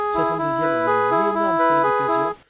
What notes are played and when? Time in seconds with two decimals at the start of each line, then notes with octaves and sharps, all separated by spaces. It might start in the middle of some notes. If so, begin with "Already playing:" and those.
Already playing: G#4
0.14 E4
0.38 E4
0.63 B4
0.87 G#4
1.11 E4
1.35 E4
1.59 B4
1.84 G#4
2.08 E4